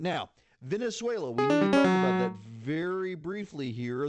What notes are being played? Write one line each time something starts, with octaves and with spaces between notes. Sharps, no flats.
G#4
D4
G3
C#4
F#3